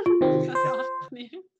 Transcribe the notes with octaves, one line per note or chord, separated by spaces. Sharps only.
F4
C3 D#3 C4
C5